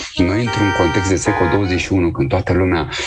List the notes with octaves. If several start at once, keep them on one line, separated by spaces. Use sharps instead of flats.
D#4
G4 A#4 G6
F4 G#4 A#4 B4
F#5